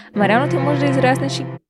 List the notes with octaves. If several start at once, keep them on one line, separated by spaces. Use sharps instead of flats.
C3 E3 F3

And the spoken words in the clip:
Ма реално ти можеш да израснеш и